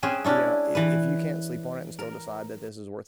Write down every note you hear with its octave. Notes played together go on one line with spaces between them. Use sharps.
C4 C#4 G#4 B4
C#4 D4 E4
E3 B4
A#4